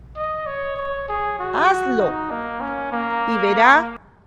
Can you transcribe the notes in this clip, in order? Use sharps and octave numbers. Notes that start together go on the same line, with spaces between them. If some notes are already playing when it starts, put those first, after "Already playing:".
D#5
C#5
C#5
G#4
F#4
F#4
D#4
A#3
C#4
A#3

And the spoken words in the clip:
Hazlo y verá